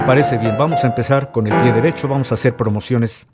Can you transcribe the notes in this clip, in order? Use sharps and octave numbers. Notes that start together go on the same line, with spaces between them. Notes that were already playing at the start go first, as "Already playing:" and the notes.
Already playing: D2 D3 F3 G5
F5
E5
F5
F2 E3 G3